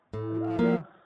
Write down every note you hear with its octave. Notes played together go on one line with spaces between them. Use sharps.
A2
F3 A#3